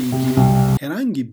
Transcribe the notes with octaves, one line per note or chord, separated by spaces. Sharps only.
C3
C2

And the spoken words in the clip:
ilgili herhangi